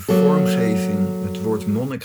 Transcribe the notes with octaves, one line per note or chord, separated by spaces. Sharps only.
F#3 A#3 A4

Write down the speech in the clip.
vormgeving, het woord monnik